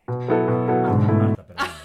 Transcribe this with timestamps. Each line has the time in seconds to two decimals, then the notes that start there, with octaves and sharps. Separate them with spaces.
0.08 B2
0.28 F#3 B3 E4 A4
0.48 B2
0.68 F#3 B3 E4 A4
0.88 G#2 B2 D3
1.08 A3 E4